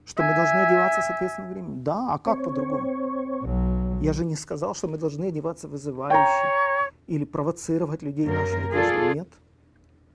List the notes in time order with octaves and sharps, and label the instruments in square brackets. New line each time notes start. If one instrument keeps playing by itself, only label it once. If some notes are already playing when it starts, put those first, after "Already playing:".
[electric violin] E5 G#5
[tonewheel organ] C4 C#5
[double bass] B1 F#3
[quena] C#5 [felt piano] G5 A#5
[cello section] F#2 A#3 A#4
F4 G#4 A4 D5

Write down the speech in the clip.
Что мы должны одеваться соответственно времени? Да, а как по-другому? Я же не сказал, что мы должны одеваться вызывающе, или провоцировать людей нашей одеждой. Нет.